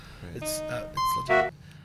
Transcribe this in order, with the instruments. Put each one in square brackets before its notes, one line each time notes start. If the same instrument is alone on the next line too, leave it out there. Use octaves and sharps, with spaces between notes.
[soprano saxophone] D#4
C6
[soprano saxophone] A#3 [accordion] F#4 E5